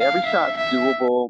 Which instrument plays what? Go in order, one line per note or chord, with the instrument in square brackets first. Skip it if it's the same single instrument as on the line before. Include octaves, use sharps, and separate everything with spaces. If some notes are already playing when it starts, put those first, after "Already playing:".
Already playing: [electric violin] F5
E5
E5